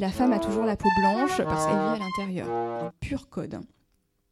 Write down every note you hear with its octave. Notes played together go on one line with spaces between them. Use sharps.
A2
A5
F#4
D#3
C6
A#2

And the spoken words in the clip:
la femme a toujours la peau blanche parce qu'elle vit à l'intérieur. Un pur code.